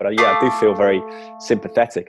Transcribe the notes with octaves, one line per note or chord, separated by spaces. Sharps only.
A3 F5 D6 D#6